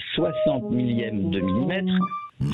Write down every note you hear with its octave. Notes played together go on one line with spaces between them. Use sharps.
D#5
G#3
E3
C5
F#3
D6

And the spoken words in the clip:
60 millièmes de millimètre Mhm.